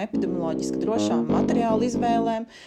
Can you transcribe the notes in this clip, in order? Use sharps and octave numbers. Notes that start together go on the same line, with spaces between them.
A1
C2
G#2
A#2
G1
F1
G1
G1
A1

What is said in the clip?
epidemioloģiski drošām materiālu izvēlēm,